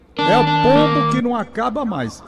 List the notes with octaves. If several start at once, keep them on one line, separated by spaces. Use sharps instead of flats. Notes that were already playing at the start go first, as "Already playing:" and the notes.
D#3 D4
D4
A#3